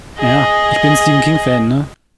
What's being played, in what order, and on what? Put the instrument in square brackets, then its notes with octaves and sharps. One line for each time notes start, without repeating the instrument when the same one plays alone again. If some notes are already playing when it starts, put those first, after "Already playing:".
[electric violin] G#4 [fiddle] D#5